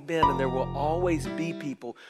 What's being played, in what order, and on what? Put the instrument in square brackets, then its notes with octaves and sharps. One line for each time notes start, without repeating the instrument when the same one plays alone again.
[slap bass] F1 F3 [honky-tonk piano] A#5 D6 [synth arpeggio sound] B5
[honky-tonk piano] G3 E4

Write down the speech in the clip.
been and there will always be people